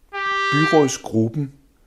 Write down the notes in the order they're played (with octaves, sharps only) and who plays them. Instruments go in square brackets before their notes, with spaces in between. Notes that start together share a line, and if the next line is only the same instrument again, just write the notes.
[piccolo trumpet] G4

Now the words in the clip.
byrådsgruppen